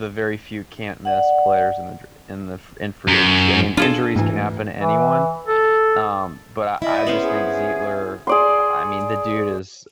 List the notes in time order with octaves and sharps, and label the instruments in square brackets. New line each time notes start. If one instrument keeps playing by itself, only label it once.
[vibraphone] D5 F#5
[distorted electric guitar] F#2
[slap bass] D4 [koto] F4 G#4 A4
[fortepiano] D2 E3 [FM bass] G#2
[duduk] E3
A4
[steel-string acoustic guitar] E4 [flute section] D5 D#5 B5
[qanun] B3 C#4 C5
[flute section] G#4
[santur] G#4 D5 C6